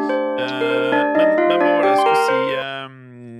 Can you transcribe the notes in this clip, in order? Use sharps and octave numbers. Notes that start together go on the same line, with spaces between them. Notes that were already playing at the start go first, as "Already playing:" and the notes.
Already playing: A3 D4 G4
C5
A#4
C5
D4 D5
D#4 D#5
F4 F5
C5
D4 D5
G4 G5
C6
A#4 A#5
C5 C6